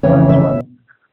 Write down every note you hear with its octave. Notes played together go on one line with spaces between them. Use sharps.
F2 C#3 E3 C#5
E5